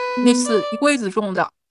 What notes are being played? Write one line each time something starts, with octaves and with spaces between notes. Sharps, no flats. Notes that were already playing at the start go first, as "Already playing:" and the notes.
Already playing: B4
B3
D5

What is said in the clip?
类似一柜子这种的，